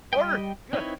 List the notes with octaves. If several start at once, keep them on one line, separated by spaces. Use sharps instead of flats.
G3 G4 D#5 G5
C4 D#4 E4 B4 C#5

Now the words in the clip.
Order. Go,